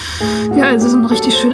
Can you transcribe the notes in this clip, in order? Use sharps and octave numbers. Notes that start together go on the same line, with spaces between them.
A2 G#4
F#3 A#3 C#4 F#4
A2 G4
F#3 A#3 C#4 A4
C5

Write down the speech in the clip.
Ja, es ist ein richtig schön